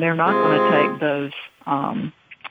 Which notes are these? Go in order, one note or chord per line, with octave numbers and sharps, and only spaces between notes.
C3 G#3 C4 F4